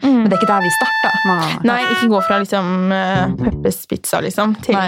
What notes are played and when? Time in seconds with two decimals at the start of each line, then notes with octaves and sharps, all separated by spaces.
0.33 E5
0.60 A5
1.81 F#4
2.17 E5
3.15 C2 C3 F3
3.38 B2 D3 B3
3.52 D2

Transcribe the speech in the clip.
Men det er ikke der vi starter. nei. Nei, ikke gå fra liksom uh, Peppers pizza, liksom, til Nei.